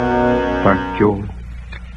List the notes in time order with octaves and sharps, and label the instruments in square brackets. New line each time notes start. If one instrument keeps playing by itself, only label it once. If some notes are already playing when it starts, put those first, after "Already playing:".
Already playing: [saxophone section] F#2 [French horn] B2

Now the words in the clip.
Thank you.